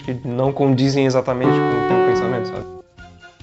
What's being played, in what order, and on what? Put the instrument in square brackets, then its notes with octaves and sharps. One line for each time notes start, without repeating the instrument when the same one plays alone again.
[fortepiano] D3 [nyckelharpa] F#4
[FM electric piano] F#3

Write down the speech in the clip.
que não condizem exatamente com o teu pensamento, sabe?